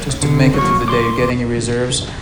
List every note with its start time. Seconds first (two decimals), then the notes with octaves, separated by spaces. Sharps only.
0.23 D3
0.54 F#3 A#3 C#6
0.88 C6 D6